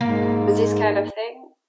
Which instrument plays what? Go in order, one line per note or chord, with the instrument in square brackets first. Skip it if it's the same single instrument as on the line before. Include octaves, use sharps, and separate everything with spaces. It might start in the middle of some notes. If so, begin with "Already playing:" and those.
[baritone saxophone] G#2 [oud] A#3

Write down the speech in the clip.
Mm-hmm. So this kind of thing,